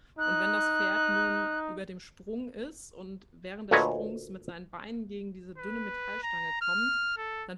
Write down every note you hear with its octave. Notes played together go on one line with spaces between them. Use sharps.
D#4 F#6
D2 A#2 A4 B4 C#5 D#5
B4
A#5
F6
A4